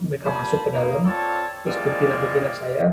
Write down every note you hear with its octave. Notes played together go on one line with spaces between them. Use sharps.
A#2 G3 C5 G#5 A5 B5
A#3 D#4
C4 F4 A4 C#5 D5 A5
E3 F3 G3 G#3 A#3 D5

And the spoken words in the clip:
mereka masuk ke dalam. Terus pimpinan-pimpinan saya,